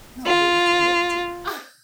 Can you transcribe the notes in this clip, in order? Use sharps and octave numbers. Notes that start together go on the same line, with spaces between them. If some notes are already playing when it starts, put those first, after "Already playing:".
F4